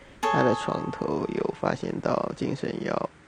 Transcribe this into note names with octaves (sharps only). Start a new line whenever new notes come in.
G#4 A4 C#5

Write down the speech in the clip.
她的床头有发现到精神药。